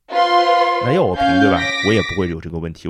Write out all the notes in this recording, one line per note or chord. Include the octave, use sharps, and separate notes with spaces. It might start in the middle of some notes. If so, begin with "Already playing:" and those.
F4 B4 C5 C6
C#4 F5 G6
D6 A#6 B6